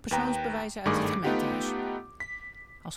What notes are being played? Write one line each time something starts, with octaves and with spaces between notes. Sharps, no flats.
D#2 B4 G5 A#5
G#1 G2 D#3 A3 G#4 D6
A3 B3 D#4 F4 G4 F#5
B6